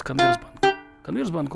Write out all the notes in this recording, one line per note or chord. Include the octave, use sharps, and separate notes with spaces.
F4
G4